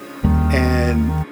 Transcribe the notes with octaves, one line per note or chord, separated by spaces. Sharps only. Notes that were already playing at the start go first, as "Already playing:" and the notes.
D#2 D3 D#3 G3 A#3
D#3